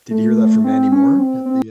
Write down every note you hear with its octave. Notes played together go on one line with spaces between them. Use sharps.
A3
C4
C#4
C4
C4